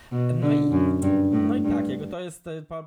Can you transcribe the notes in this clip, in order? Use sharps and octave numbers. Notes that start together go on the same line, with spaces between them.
B2
D3
F#2
G2
A2
G2